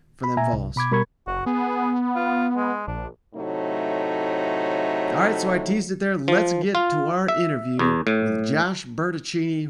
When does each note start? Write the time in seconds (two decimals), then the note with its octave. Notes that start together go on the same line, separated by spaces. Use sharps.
0.24 B5
0.37 A#2 E5 G#5 A#5
0.53 C2
0.76 B2 B5 D6 G#6
0.91 B2 G3 A#4 B5 C#6 G#6
1.27 F#1 F#4
1.46 B3 G#4
2.16 F4
2.56 G#3
2.87 A#1 D4
3.34 A2 C3 F#3 A3 D#4
6.28 F3
6.75 F4
7.28 E5
7.79 E2
8.07 A2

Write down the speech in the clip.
for them Vols. All right, so I teased it there. Let's get to our interview with Josh Bertaccini.